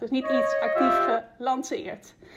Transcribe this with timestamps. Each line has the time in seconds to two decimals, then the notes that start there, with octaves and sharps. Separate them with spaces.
0.23 C#5 D#5
0.75 F4 G4 E5 G5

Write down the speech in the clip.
Dus niet iets actief gelanceerd.